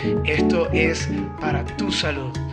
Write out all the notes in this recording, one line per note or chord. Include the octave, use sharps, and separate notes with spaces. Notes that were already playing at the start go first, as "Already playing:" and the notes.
A2 F#3 A#3 D#4 G#4
F#3 A3 D4 F#4 A4
F#3 A3 C4 D#4 F#4
E3 G3 A#3 D4 G4
C#3 F#3 A#3 D#4 F#4
G3 A#3 D4